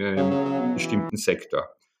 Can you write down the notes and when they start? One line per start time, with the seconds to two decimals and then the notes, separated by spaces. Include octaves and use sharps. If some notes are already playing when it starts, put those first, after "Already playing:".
0.17 C#3 F#3
0.31 C#3
0.45 C#3
0.59 B2
0.74 E3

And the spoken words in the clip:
einem bestimmten Sektor.